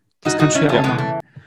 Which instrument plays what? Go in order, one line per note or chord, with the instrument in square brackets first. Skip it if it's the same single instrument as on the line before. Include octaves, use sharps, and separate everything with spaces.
[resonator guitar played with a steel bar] G#2 E3 D#4 F#4
D#4 F#4
C#4 E4
A3 C#4
E2 C#3 E3 G#3 B3
A3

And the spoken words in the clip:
Das kannst du ja, ja. auch machen.